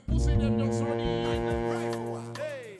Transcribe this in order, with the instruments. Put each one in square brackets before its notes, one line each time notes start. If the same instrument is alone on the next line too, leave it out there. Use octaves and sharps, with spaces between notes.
[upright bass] F#1 B1 [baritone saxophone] A#2
[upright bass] A2
E3